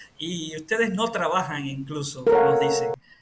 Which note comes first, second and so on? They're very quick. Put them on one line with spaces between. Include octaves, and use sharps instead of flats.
A#4 A4 C#5 F#5 F5